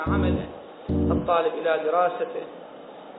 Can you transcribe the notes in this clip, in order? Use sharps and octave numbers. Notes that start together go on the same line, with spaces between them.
E2 C#3 F#3 A#3 D4
E2 C#3 F#3 A#3 D4